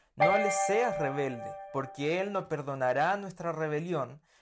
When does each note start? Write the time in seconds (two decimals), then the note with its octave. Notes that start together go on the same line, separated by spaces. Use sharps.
0.20 D5 G5 C7